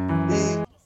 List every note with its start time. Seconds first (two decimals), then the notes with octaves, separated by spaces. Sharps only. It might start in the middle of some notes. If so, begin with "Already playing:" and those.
Already playing: F#2
0.09 E3
0.31 G#3